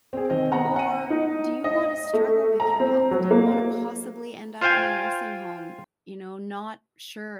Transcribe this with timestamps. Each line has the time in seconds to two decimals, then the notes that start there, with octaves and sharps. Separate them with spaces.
0.13 C4 G#4
0.30 D#3 C4 D#5
0.51 B3 F#5 A#5
0.76 F#5 D#7
1.10 D#4
1.64 D#5
2.13 A3
2.60 A#5
2.80 C4
3.11 F#3
3.31 A#3
4.61 F4 C5 F5 G5 G#5